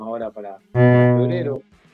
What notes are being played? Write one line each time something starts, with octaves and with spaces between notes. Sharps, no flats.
B2